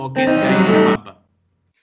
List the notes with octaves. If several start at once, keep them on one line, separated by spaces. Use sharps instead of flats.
C4
A1 D#4
F#3 G3
A1
A3
D#4